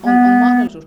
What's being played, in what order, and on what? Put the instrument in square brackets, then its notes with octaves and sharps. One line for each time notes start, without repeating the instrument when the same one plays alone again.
[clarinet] B3